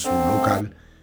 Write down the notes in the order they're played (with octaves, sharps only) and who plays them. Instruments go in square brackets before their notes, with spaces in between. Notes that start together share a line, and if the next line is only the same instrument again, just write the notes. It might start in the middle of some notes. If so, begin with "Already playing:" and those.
[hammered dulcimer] D3 [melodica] C4
[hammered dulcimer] A3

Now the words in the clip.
su local,